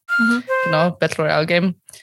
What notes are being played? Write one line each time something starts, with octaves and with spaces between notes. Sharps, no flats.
F6
C5